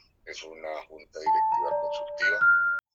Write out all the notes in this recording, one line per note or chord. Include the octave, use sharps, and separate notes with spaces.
A5
A#5
D5
F#6
F6